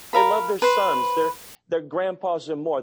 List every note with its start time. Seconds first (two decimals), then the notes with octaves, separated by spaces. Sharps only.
0.13 A#4 F5 B5
0.62 B4 C5